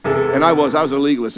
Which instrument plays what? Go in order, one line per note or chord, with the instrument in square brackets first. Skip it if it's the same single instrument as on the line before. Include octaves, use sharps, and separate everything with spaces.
[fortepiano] E2 C3 G#4 A4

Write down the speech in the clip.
And I was, I was a legalist.